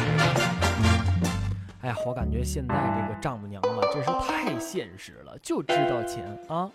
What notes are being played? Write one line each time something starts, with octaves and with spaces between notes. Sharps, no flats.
D#3
C3
F3
F2
F2
F#2
F3
G1
D#5
D2 F#3
G2 E3 C6
B4
D5
C4
D#4
E4
F4 B4 E5 F5 G5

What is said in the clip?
哎呀，我感觉现在这个丈母娘啊，真是太现实了，就知道钱啊！